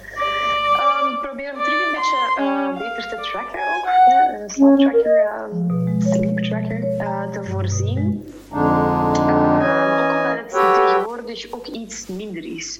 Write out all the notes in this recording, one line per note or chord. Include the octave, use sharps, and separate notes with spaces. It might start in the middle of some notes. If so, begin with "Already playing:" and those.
D5
D5
C6
C#4
F5
D5
G#5
F#5
C#4
C#4
A#4
D#5
F3
B2
G#3
C#5
B2
C#5
A#5
G2
B2
G#3
F2 D3 G#3 D4 D#4
E3 C#4 D#5 G#5
F#4 G4 A4 B4 C#5 G5